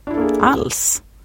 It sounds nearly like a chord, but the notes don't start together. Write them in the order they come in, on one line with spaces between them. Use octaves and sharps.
D4 E4 A4 A#3 G#4